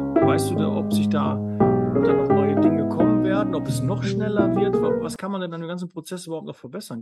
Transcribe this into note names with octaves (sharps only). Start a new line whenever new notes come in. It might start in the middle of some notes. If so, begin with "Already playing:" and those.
Already playing: C#2 C#4
E4
G#1 G4
G#3
G#2
G#2
B1 G4
C#4 G#4
A#4
G#4
G#2 G4
D#4
B3 E4
B1 D#4
C#4
E1
G3
B1 E4
G4
A#3 G#4
B4
A#4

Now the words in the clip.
Weißt du, ob sich da ob da noch neue Dinge kommen werden, ob es noch schneller wird. Was kann man denn an dem ganzen Prozess überhaupt noch verbessern?